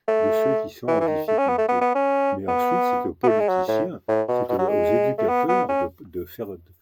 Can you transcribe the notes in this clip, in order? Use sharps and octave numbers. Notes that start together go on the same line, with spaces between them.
A3
E3
E3
D#3
A3
C#4
B3
A3
B3
B3
C#4
B3
B3
A3
G#3
F#3
A2
A2
B2
B2
F#3
G#3
A3
B3
B3
C#4